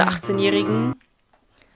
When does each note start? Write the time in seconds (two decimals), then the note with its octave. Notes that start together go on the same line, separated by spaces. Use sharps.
0.23 A#2
0.33 G#2
0.45 G#2
0.55 A#2
0.65 B2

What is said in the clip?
18-Jährigen.